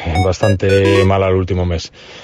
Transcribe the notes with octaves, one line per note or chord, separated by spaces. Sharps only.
F#5
C#5
B4
E4
F#4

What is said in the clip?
bastante mala el último mes.